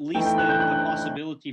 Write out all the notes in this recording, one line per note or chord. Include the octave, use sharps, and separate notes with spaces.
E3 A3 D#4 G5
G5
F#6
G6
F#6